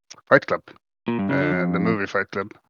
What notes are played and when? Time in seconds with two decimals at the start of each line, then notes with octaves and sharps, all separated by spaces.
1.08 A#2
1.19 G2
1.30 C#3
1.40 D3
1.51 F2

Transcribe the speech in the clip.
Fight Club, uh, the movie Fight Club.